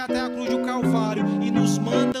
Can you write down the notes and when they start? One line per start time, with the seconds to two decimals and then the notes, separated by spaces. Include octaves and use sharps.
0.09 B3 E4 B4 D5
0.46 B3 F#4 C5
0.82 E3 A3 C4 G4
1.18 E3 G3 D4
1.54 D3 G3 B3 D4
1.91 B3 D4 F#4 B4 D5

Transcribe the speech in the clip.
até a cruz do Calvário e nos manda